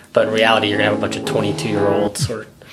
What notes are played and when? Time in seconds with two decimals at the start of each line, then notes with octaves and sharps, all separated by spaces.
0.19 G#2 E3 B3
0.71 A2 E3 A3 C#4
1.23 D#2 C#3 E3
1.75 G#2 E3 A3